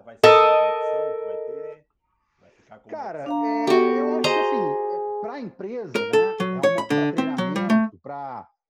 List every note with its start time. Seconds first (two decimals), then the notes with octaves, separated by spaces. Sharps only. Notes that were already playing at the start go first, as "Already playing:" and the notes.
0.24 A4 A#4 D#5
3.26 D4 F5 A#5
3.67 B3 F#4 G4 A4
4.24 G#4 C5 D#5 G#5 A#5
5.96 A#4
6.13 A4
6.40 F#3
6.63 C#5
6.78 B5
6.90 D3
7.18 C4
7.38 F#3
7.56 G3
7.70 A3